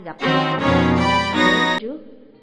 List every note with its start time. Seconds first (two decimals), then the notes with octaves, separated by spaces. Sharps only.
0.20 D#3 C4 C#4 F#4
0.60 F2 B2 D#3 C#4 C#5
0.97 D5 G5 B5
1.33 F3 F#3 B3 D#4 C#5 A#6